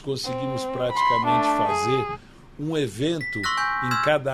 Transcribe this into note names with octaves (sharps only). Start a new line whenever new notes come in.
C4
B5 C6
A3 D4
G#4
B6
C6 C#6 E6 F#6 A#6
G#5 C#6 G6
C6 E6 F6 G#6 E7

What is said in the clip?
conseguimos praticamente fazer um evento em cada